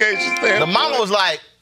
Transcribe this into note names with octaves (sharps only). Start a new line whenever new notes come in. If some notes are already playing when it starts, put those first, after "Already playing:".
C4 F4 D7